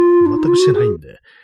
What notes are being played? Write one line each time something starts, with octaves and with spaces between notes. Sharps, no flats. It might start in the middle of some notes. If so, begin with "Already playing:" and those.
Already playing: F4
D4
D#4
F4
F#4
G#4